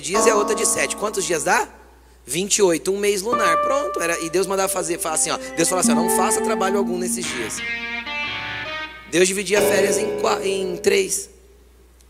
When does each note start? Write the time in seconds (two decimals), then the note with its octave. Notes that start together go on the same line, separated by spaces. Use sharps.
0.14 A3 A#3 C#4 D#4 G#4
3.32 D5
5.07 C4
5.43 B6
5.84 A#3 G4 A4
7.24 F2 D#3
7.58 A#3
8.07 D4
8.25 F#3 D4
8.66 D#4 D#5
9.56 A2 C#3 G3 A3 B3 D4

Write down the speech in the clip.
dias e a outra de sete. Quantos dias dá? 28, um mês lunar. Pronto, era, e Deus mandava fazer, fala assim, ó, Deus falou assim, ó, não faça trabalho algum nesses dias. Deus dividia férias em, em três.